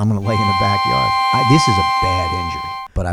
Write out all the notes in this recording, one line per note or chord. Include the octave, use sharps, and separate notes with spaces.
G5 C6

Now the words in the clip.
I'm going to lay in the backyard." I, this is a bad injury, but I